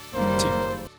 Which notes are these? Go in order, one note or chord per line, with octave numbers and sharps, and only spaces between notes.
F#1 D#2 G3 A#3 C5